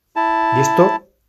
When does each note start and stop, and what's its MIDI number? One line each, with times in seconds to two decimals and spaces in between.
0.16 0.96 64
0.16 0.96 81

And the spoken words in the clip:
Y esto